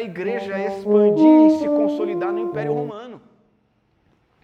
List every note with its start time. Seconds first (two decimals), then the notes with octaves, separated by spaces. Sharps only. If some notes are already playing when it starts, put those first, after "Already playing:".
0.24 G3
0.53 G3
0.86 G#3
1.16 D#4
1.61 D4
1.99 F4
2.53 D3